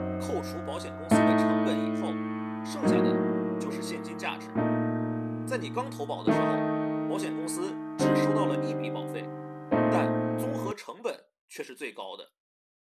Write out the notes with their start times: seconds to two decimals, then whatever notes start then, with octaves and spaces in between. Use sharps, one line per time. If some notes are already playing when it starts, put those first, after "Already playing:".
Already playing: F#2 C4 D#4
1.11 A2 A3 D#4
2.83 A2 F#3 A#3 D#4
4.55 A#2 A3 D#4
6.27 D#3 A3 D#4
7.99 D3 G3 C4 D#4
9.71 A#2 A3 C4 D#4